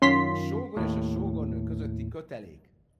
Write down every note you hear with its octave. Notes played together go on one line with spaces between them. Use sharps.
F#2 D#3 C#4 F4 C6 B6
D#2 A2